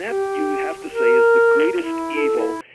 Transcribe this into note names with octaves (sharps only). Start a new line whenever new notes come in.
G4
A#4
E4
A4
E4